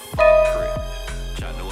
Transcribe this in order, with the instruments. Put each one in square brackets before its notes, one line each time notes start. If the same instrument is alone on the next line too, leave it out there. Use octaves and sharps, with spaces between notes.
[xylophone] D#5 E5 B5 D#6 A6 D#7